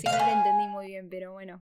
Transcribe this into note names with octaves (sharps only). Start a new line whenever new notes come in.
F5
B4
G#5